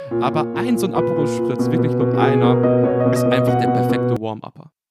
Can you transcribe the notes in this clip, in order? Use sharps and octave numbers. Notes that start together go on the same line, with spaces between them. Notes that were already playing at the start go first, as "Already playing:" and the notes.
Already playing: C#5
A#2
A#2
A#2
A#2
A#2 B4
A#2
A#2
B2
B2
B2
F#4
B2 G#4
B2 A#4
B2 D#5
B2 C#5
D#5
B2
D#5
B2
D#5
B2 F#5
B2
B2